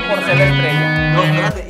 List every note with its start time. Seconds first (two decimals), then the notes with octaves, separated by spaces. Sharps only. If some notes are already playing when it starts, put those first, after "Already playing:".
Already playing: C#4
0.28 C#3 B3
0.38 A3
0.49 B3
0.73 D#3
1.17 E3
1.31 F#3